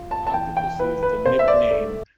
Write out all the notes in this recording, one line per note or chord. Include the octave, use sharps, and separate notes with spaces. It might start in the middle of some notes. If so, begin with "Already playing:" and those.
Already playing: F4
A5
A5
E3 G5
G5
E4 B4
B4
C3 C5
E5
D5
A3